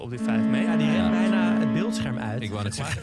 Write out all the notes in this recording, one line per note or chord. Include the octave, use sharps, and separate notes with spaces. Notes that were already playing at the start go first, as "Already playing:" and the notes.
G#3 A3 C#4